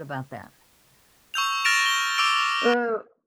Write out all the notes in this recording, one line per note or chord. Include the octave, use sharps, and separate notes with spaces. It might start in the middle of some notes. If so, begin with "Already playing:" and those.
C#6 E6 G6 F7
F6 A6 A#6 D7 E7 F7
G7
D6 E6 D7